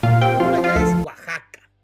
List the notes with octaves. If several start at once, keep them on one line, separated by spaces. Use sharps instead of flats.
A#2 F4 F5
C4 G4 G5
F3 F4 F5
F3
F4 F5
D2 A4